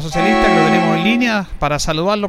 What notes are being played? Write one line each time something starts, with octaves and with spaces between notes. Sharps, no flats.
A3 E4 F#4 C#5 E5 G5